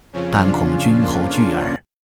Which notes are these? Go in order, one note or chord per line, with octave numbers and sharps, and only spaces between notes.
F2 C#3 F3 C#4
D4 F4
A#3 D4
D4 F4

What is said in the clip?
但恐君侯惧耳。